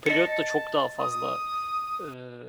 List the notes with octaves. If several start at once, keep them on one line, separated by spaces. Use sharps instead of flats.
D#5 A5 C#7
D#6